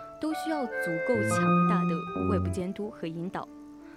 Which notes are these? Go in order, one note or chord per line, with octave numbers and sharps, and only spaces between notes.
F#5
C5
A2
F3 D#6
F#2